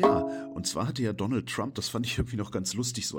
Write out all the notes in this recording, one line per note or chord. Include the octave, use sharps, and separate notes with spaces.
C#3 E4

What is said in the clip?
ja, und zwar hatte ja Donald Trump, das fand ich irgendwie noch ganz lustig, so